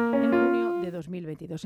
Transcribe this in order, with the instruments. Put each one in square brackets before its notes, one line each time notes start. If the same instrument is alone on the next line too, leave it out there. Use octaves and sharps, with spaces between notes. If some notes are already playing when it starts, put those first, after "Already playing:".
Already playing: [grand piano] A#3
C#4
F4